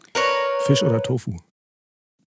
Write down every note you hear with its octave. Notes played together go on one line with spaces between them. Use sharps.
A#4 B4 C#5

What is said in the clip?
Fisch oder Tofu?